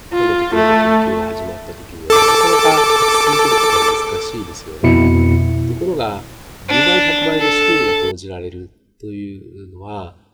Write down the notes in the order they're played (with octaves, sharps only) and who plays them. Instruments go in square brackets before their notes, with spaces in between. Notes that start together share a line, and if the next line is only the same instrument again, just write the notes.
[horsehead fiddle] F4
A3
[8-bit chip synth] A4 D6
[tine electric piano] F2 B2 E4 C#7
[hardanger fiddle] D4
A4